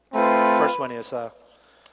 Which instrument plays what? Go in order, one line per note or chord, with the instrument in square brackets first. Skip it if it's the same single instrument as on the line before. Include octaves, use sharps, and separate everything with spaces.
[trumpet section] A3 C4 F4 [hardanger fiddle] B4